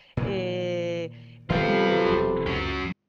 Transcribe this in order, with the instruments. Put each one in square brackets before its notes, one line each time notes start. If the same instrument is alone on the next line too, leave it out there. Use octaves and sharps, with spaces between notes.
[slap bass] A#2 D#3 E3
[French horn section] C3 A4 B4 [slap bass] D#3 G3 B3 [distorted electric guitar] F4 G5
[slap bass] E1 E2 G3
[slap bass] C#2 [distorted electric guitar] F#3 C#4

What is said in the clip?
eh, mm,